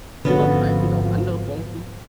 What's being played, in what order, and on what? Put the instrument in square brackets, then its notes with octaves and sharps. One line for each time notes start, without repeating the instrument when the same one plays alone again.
[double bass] G#1 F3 [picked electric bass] D3 C#4 [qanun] B3 F#4 A4